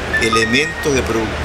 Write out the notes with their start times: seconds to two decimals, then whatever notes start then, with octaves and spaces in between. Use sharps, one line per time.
0.14 A6
0.23 C7
0.33 D#6
0.42 A#6